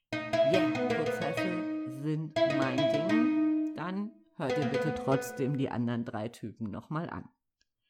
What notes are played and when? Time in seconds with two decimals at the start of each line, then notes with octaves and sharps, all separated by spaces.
0.13 D#4
0.33 E4
0.54 D#4
0.75 B3
0.90 A#3
1.06 B3
1.22 C#4
1.37 D#4
2.36 E4
2.50 D#4
2.62 C#4
2.78 E4
2.94 E4
3.09 D#4
4.50 B3
4.62 A#3
4.74 B3
5.12 B3